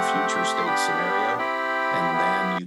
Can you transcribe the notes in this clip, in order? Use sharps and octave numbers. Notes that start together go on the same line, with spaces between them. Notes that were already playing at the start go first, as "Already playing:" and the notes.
Already playing: A3 C4 G4 F#5
E5 G5
C6
B3 D4 G4 G5 B5
C4 E4 G4 G5 B5
B3 E4 G4